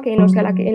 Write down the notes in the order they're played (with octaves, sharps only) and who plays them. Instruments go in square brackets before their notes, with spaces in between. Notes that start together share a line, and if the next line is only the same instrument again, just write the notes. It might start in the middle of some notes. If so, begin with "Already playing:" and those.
[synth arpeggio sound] F#3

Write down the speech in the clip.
que no sea la que, en